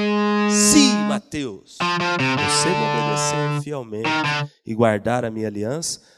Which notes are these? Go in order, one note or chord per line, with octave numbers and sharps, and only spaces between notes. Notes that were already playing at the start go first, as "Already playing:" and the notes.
Already playing: G#3
F3
F3
C3
D3
D#3
D3